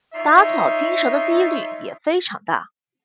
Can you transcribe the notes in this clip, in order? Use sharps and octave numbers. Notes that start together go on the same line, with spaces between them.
D#4 F4 C#5 E5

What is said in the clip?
打草惊蛇的几率也非常大。